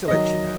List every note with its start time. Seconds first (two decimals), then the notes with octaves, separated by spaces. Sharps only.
0.08 D#3 F#3 D#5